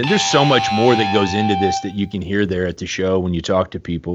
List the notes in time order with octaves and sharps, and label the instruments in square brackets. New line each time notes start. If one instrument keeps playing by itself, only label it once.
[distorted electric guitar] G5 A5